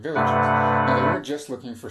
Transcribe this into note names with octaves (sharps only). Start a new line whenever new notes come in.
G2 C3 A3 B4 F#5